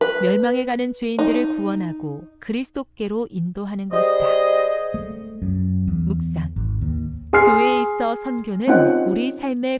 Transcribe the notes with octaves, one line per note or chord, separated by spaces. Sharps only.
B4
D#4
G3 G#4 C5 D#5
A3
F#2
E2
G#1
D#2
G#4 G#5 C6 F6 C7
C4 C#4 D#4 F4 F#5 G5